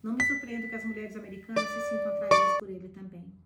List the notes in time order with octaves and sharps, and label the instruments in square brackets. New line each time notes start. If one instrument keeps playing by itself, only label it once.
[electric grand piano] B6
[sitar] D5
[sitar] D5 [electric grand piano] C#6